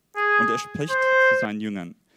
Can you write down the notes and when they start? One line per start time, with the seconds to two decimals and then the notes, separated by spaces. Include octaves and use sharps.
0.16 G#4
0.90 C5